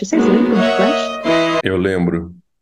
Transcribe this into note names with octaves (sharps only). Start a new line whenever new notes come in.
F#3 G#3 A#3 B3 D#4 F#4
A#3 C#5 D#5 E5 F#5
D#5
E3 E4 D#5 C6